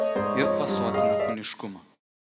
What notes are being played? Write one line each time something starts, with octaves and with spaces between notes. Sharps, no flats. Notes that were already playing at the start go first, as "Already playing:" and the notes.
Already playing: A3 C#5 D#5
G#2 C5 D5
F3 C#5 D#5
G2
G#3 D#5 F5
D5 E5